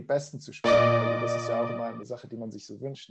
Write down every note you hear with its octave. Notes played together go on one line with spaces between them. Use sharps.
A#2 D5 D#5 D6